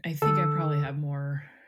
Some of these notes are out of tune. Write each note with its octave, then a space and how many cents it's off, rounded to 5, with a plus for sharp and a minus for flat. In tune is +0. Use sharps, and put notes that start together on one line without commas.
D3 +20 A4 +0 E6 +0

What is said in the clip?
I think I probably have more